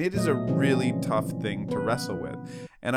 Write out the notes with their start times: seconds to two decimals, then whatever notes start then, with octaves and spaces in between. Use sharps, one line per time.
0.14 A#2 F#3 A3 D#5
0.47 C#3 E3 F3 G3 C4 C#4
1.68 B3 B4